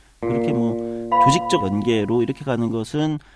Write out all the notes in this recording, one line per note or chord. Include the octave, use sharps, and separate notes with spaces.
A#2
F5 B5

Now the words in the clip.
그렇게 뭐 조직적 연계로 이렇게 가는 것은